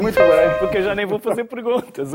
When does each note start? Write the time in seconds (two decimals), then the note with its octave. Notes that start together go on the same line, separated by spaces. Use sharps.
0.17 C5 D#5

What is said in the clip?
muito bem. Porque eu já nem vou fazer perguntas.